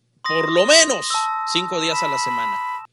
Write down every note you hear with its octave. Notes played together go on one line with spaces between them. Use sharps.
C6 D#6 A#6
A5 E6
B5 E7